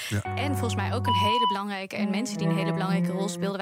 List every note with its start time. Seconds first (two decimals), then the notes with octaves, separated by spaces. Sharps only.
0.25 G2 F#4 F#5
1.05 B5
1.92 G#3
2.38 E3
2.79 F3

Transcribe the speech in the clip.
Ja. En volgens mij ook een hele belangrijke, en mensen die een hele belangrijke rol speelden,